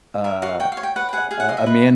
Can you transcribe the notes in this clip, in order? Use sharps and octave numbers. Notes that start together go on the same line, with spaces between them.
A#4 E5
F#4 F5
F#4 G5
F5
C#5
G5
B4 F#5
G5
G#4 F#5
G#4 F5
F#5
D#5 F5
E5
B4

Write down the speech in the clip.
uh, a man